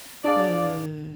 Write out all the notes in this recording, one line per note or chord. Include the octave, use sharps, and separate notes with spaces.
D4 G#4 D5 F5